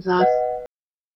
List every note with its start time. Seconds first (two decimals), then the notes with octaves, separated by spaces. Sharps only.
0.19 B4 D#5 F#5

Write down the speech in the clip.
saß.